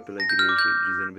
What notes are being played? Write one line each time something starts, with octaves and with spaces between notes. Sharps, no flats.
A#6
G6
F6
D6
G6